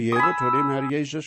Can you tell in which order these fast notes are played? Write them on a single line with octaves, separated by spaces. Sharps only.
D#6 G#5 B5 E6